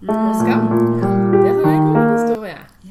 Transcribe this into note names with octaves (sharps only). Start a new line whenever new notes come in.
A3
A#2
A#2
G3
G4
D#3
A#3